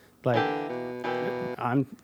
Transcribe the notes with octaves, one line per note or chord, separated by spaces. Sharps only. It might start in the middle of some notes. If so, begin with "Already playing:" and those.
D3 E3 A#3 E4 G4
B2
B2 E3 A#3 E4 G4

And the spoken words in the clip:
Like I'm